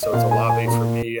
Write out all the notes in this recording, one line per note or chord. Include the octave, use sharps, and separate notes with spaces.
D#5
A#2 A#3 F5
G#5
G#5
A#2 A#3 A#5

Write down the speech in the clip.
So it's Olave for me.